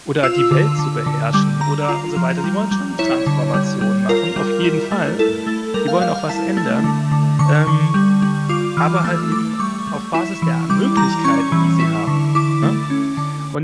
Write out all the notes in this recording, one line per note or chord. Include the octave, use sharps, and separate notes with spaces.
F4 E6
D3
D3
D3
G3 D6
G3 A#5
F4
F3
G3
G3
E4 C#5
D3
G3
G3
F4 A#4
G3
E4
A3
E4 A4
A3
G3 A#4
F5
G3 F5
F5
E4 A5
A3
D3
D3
D3 C#6
D3
G3
G3
F4 D6
E3 F6
D6
A3 E6
A3 D6
G3 C#6
G3
E4
E3
G3 D6
G3 A#5
C#4 C#6
E3
E4
D3
E4 D6
A3
C#4
D3